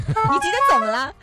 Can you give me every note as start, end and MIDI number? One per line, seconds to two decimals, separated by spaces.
0.16 0.26 69
0.28 0.38 61
0.41 0.58 80
0.60 0.80 73
0.81 0.94 76